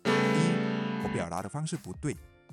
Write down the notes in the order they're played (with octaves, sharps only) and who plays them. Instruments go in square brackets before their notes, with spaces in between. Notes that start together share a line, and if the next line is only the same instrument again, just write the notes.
[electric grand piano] C#3 G3 A3 B3